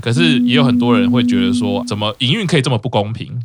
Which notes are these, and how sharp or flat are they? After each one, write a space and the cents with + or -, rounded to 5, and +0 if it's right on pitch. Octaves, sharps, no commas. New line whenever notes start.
B3 -20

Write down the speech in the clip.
可是，也有很多人会觉得说，怎么营运可以这么不公平？